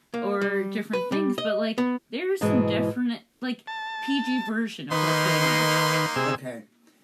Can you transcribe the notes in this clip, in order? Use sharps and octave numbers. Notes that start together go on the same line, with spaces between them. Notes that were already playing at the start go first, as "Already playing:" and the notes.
A#3
G3
B4
G3
D#5
B3
G#2 B2 E3 G#3
A5
D#3 A#3 D#4 B4 C6
C3 G#4 E6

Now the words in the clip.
or different things. But like, there's some different like PG version of what's going on. Okay.